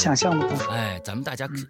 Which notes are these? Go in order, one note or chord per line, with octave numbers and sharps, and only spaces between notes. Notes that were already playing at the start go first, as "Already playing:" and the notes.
A4
A#4
F#4
E4
C#5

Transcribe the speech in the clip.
想象的部分。哎，咱们大家